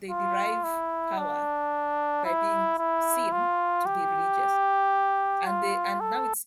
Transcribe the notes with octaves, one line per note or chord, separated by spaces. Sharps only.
F4
E4
D4
E4
E4
F4
G4
F4
A4